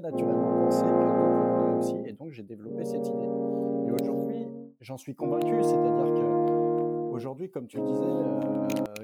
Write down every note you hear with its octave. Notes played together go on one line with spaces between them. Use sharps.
A#2 F3 G#3 C4
C#3 G3 A#3 C#4
D#3 A#3 F4
C#3 G#3 C4 D#4